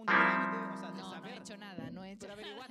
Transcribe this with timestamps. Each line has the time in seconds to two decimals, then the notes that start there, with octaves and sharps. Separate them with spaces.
0.08 F3 G3 A#3 C4 D#4 E4